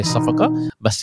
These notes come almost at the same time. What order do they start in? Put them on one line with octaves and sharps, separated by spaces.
E3 D#4 B2